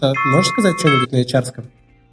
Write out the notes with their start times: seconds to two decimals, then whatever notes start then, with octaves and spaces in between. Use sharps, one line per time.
0.14 C#6 E6 A6 C7 D#7
0.87 E6 G#6 C#7 E7 G7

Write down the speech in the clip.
А можешь сказать что-нибудь на HR?